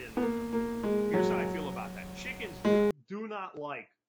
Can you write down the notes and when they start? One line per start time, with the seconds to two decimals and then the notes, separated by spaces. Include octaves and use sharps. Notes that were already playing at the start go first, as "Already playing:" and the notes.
0.17 B3
0.22 A#3
0.53 A#3
0.83 G#3
1.14 F#3
2.65 G#3